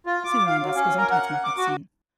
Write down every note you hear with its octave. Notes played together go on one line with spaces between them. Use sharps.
F4
D6
F5
F#3
C#4
A#4
F#5
D6
F#4